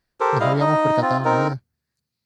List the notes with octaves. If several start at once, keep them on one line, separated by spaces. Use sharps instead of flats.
G4 A4 A#4 C5
G3 E4 D#5 F5
D#4 D#5
C4 F4
C4 D#4 A#4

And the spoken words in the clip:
nos habíamos percatado en la vida,